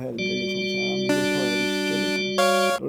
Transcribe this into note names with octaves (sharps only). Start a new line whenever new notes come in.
G3 F#4 D5
D4
C#5 F5